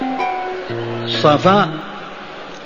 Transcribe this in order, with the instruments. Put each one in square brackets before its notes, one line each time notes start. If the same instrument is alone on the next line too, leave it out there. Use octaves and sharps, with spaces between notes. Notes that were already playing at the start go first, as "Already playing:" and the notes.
[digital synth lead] C4 [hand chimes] F#5 G5
[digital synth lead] F#4 [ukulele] F#5 G5 B5 [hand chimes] C#7
[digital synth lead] A#2 [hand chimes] F4 [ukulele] E5
[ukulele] E4 C#5
[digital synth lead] D#3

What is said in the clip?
الصفا